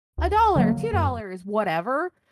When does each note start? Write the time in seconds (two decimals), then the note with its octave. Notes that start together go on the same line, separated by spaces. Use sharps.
0.18 D2
0.56 D3 F#3 A#3
0.93 F#2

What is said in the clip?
a dollar two dollars whatever.